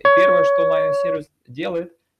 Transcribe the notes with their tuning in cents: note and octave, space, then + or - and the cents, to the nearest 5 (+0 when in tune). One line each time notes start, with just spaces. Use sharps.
C#5 +20